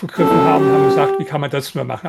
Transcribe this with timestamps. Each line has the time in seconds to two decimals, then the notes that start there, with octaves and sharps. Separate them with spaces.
0.19 F#2 A4
0.30 E2
0.40 F#2
0.60 G4